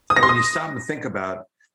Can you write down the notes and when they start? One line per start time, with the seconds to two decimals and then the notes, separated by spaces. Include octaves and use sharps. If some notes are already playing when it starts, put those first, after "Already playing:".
0.10 D#6
0.16 A#6
0.23 C6
0.29 D#6